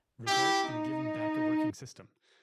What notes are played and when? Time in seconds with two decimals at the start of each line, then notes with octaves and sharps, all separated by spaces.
0.27 E4 G4
0.65 D#4